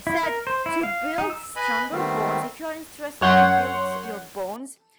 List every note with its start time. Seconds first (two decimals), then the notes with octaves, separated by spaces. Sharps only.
0.07 E4
0.23 A#4
0.47 C5
0.66 E4
0.83 F5
1.18 D#4
1.30 E6
1.56 B4 D#5 G#5 B5
1.92 D#3 G3 A3 B3 C4
3.21 F#2 C#5 F#5 C6 G6